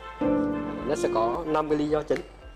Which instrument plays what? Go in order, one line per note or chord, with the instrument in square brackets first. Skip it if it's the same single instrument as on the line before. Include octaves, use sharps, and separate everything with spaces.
[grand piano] F#1 A2 D6 [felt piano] D4 B4 C5
[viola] F4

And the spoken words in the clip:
À, nó sẽ có 50 lý do chính.